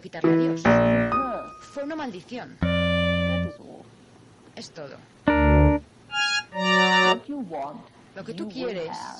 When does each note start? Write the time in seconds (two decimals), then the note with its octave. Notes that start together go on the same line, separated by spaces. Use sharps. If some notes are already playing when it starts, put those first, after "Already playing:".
0.24 E3
0.65 A#1
1.12 D#6
2.63 F2 D5
5.28 D2 D4 A#4
6.12 G#5 F6
6.54 F#3 D5 A#5